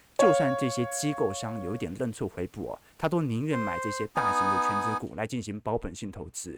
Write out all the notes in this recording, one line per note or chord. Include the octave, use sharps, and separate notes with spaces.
C#5 F5
C5
B3 D#4 G#5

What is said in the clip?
就算这些机构商有一点认错回补哦，他都宁愿买这些大型的全值股来进行保本性投资。